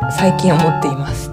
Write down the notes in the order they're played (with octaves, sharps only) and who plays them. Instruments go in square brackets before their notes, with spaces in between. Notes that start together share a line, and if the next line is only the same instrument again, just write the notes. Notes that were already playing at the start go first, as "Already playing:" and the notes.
Already playing: [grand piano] G#5
[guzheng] F#3 [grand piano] A5
[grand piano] A5
[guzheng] F#3 [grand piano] G#5